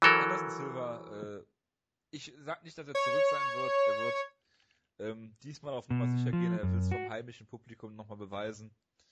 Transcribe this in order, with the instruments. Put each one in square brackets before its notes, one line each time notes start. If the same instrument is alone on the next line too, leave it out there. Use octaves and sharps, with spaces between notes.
[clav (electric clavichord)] E3 F#3 A4 A#4
[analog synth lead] C#5
[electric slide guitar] B2
F3
F#2
F#4